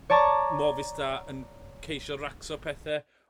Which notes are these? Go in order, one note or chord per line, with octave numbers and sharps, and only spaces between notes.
C#5 D5 A5 A#5 C#6 D6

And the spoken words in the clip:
Movistar yn ceisio racso pethau